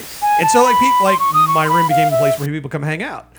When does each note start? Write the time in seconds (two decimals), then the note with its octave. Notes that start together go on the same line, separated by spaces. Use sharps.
0.22 G#5
0.42 A5
0.64 B5
1.06 C6
1.20 C#6
1.34 D#6
1.48 C#6
1.65 C6
1.69 B5
1.90 F5
2.11 E5